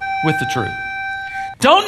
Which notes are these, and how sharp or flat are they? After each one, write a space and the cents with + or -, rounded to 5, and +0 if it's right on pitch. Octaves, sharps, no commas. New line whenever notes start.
G5 -10